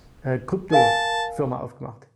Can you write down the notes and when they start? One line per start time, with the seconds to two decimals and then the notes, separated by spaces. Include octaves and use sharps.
0.73 A#4 F5 G#5 A5